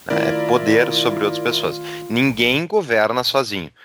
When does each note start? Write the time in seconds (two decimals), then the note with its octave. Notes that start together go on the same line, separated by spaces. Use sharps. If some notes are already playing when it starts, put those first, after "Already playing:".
0.10 D#3 A3 C#4 E4 F4 A#4 D5
2.28 A#1